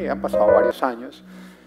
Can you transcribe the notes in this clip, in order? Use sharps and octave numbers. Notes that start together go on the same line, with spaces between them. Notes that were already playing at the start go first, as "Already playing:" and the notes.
Already playing: C2
C5 D#5
B4 D5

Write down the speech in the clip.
habían pasado varios años.